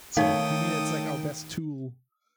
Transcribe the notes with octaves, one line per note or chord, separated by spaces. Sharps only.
D#3 A3 D#4 A4 C#5 F5 G5 D#6